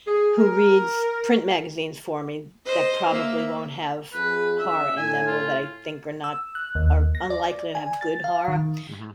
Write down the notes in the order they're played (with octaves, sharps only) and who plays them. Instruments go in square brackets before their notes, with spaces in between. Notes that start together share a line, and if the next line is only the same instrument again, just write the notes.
[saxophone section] G#4
A#4
[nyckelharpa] C5 D#5
A#3 E5
[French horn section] F2 G#4 [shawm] B4
[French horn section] C#4 [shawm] E5
[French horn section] A2 [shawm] G#5
[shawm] F4
[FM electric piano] E6
F#6
D#2
A#6
D5
G#5
A6
F5
D#3